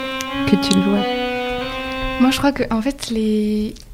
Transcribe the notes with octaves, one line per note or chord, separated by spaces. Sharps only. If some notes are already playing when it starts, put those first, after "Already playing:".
Already playing: C4
C#4
B3
C4